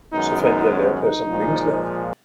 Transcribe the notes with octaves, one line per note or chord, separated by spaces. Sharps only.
F#2 D#3 G#3 B3 D#4
D#4
C#4
D#4
A#2 F3 G#3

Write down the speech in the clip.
så fandt jeg en læreplads som blikkenslager.